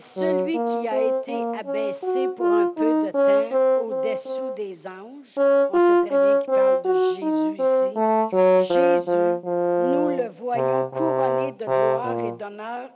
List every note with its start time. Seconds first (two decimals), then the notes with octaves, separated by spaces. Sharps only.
0.17 F#3
0.54 A#3
0.92 C4
1.29 A#3
1.66 C#4
2.03 F#4
2.40 F4
2.77 D#4
3.14 C#4
3.52 C4
3.89 C4
4.26 C4
5.37 C#4
5.74 F4
6.11 C#4
6.48 C4
6.85 F#4
7.22 D#4
7.59 C4
7.96 A3
8.33 F#3
8.70 F3
9.07 F3
9.45 F3
10.56 C3
10.93 C3
11.67 C3
12.04 A#2